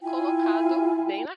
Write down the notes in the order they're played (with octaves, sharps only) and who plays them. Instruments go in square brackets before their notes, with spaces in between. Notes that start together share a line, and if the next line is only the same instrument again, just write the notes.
[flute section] E4 F4 G5 G#5